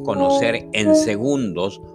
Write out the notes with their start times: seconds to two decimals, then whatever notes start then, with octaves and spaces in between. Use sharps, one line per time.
0.15 C#4
0.85 D#4